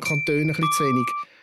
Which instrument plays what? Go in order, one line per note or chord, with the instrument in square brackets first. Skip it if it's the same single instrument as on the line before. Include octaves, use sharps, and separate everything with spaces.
[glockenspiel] D7
D6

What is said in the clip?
Kantonen ein bisschen zu wenig.